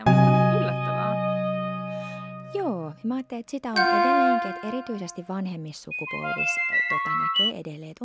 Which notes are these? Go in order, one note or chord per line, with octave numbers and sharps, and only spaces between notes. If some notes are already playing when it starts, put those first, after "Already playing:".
C3 F#3 D#5 G#5
F4 F#5 G6
D#7
C6
F5
E7
C7
B6
C#6
E6
F#7